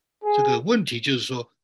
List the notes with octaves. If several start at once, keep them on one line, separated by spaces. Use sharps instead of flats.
G#4